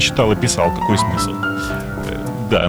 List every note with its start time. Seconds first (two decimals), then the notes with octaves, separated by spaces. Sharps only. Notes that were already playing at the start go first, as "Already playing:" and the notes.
Already playing: D2
0.09 F2
0.36 F3
0.63 F#3 A5
0.81 A#5
0.89 A2
0.98 B5
1.16 G2 E6
1.43 G2 F6
1.70 C2
1.97 C2
2.24 B2